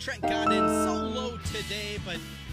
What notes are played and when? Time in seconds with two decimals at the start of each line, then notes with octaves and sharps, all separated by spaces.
0.23 D#4 G4 F5
0.47 A3 E6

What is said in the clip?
Trent Condon, so low today, but